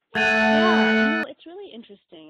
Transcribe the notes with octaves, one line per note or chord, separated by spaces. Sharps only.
A3 A4 F#5 G#6 A6 D#7